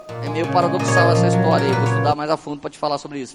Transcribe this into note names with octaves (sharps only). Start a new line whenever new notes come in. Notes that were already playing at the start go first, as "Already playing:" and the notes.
Already playing: D#5
A#2
G#3
C#3
G#3
A#2 D#5
C#5
A#2 D#5
F3
F#3
F#3
A#4
A#2 B4
C#3 C#5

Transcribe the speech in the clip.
é meio paradoxal essa história aí. Vou estudar mais a fundo para te falar sobre isso.